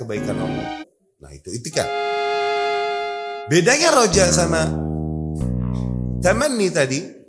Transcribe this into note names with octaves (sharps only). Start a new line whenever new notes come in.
A1 D3 B3 D#4 C#5 F#5 G5
G#4 F5
D#2
B1